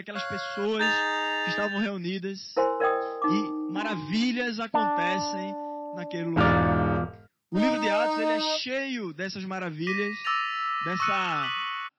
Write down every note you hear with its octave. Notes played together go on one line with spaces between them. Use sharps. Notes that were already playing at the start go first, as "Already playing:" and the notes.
C#5 F5 F#6
D#4 G#4 A#5 G6 A6 F7
E4 A#4 C5 G#5 C6
A#4 D5 D#5 G5 D#6
D#4 D6
D4 F#4
D4
E1 E2 G#2 F4 D5 F6
D#4
D6 A#6 B6 D#7
D6 E6 A6 A#6 F7
C#6 D#6 E6 F#6 C#7 D#7
E6 F#6 B6 F#7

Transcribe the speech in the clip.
aquelas pessoas que estavam reunidas e maravilhas acontecem naquele lugar. O livro de Atos ele é cheio dessas maravilhas, dessa